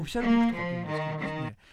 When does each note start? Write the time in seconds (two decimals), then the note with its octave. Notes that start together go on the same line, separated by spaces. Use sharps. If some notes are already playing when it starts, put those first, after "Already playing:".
0.21 A#3
0.53 F3
0.86 D#3
1.18 D#3